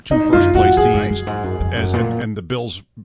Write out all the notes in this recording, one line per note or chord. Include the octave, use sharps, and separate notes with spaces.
G#2 D#4
F#2 F4
F2 F#4
F#2 G#4
F#2
F#2
G#2
F#2
F2
F#2
A#2